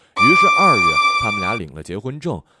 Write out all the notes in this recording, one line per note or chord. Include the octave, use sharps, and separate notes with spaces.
D6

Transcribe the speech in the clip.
于是二月，他们俩领了结婚证。